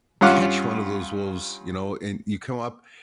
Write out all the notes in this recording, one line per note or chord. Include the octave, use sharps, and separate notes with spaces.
G2 C#4 F4 F#5 D6 F6